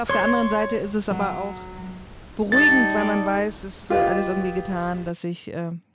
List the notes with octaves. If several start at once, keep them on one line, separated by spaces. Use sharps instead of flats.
C#5 C6
F#3
G3 D#4 A4 A6
F4 G4 B4 D#5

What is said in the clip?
Auf der anderen Seite ist es aber auch beruhigend, weil man weiß, es wird alles irgendwie getan, dass sich äh,